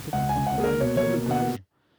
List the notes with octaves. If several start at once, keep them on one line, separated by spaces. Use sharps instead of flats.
C#2 F#5
G#5
C#2
F#5
A#3 G#4
A#4
B2 C#5
C#5
A#3
B2
F#5